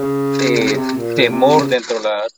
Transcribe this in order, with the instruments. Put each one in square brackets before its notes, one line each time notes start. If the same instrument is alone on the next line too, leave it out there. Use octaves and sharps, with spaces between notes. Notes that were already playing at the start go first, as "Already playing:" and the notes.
Already playing: [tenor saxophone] C#3
C3
C#3
C3
A#2
C3
C#3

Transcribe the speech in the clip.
eh, temor dentro de,